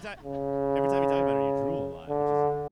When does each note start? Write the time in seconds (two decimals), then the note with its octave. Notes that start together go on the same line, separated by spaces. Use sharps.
0.24 C#3
2.08 D3